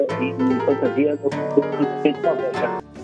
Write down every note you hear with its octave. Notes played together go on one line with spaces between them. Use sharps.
A2 F3 A3 A4 B4
A4 B4
G4 A4
G#4 A#4
G4 A4
F4 G4
D3 F#3 B3 D#4
G#4 A#4
G4 A4
F#4 G#4
G#4
F4 G4
F4 G4
F#3 A#3 D4 F4 F#4 G#4 A4